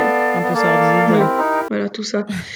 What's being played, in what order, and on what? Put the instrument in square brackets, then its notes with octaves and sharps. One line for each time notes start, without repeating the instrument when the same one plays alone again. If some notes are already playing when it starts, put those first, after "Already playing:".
Already playing: [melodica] B3 [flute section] A4 D5 F5
[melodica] B3
[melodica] A#3 [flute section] A4 D5 F5
[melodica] C4 [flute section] E4 G4 A#4
[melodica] D#4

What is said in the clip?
un peu sordides. Voilà, tout ça.